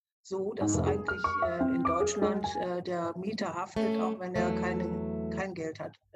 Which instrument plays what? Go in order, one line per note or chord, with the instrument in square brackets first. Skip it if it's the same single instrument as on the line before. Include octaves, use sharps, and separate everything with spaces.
[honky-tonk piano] G#2
F1
G#4
F6
C#6
E5
C4
D6
G#4
G#3
G#5
[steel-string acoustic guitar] A3 C#4
E2 F#3 A3